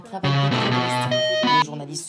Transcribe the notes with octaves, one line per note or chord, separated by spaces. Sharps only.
C#3
B2 A3
B2
D#5
B3 B5